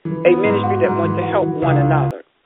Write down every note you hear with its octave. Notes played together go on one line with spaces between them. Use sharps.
E3
B3
G#2
F#4
G#2
E3
F#4
E3
C#2
C#2